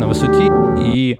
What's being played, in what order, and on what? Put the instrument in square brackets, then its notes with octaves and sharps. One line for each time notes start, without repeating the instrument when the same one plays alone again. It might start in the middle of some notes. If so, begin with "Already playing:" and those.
Already playing: [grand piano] D#2 D#3 F#3 A3 D4
[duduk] G4
[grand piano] E2 B2 F#3 A3 C#4